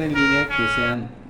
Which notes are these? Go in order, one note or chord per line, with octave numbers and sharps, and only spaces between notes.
A#4
C#4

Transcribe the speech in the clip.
en línea, que sean